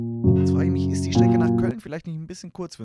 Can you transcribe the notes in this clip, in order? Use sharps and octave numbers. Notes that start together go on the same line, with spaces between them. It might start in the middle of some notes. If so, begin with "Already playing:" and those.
Already playing: A#2
F#2 C#3 F#3
A#2 F#3